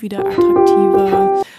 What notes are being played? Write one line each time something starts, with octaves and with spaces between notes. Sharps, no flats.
G4
F4
G4
G4
G4 G5